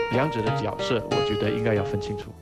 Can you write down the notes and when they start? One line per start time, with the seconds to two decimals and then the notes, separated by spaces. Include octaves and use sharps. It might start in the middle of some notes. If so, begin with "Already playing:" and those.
Already playing: A#4
0.14 G3
0.47 C#3
0.79 G3
1.11 C#3 G#4
1.44 G3
1.76 C#3